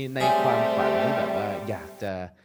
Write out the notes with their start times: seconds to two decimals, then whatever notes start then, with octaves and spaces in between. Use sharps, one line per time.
0.20 G3 A3 C4 C#4 G4 G#4 E5